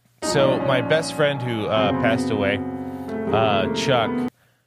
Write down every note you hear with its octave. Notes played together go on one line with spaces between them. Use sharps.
C2 A#2 F3 D#4
C#4
D4
C#4
F#2 C#3 F#3 C4
B3
A3
F2 C3 D#3 G#3
A3
A#3
B3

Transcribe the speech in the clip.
So my best friend who uh, passed away, uh, Chuck,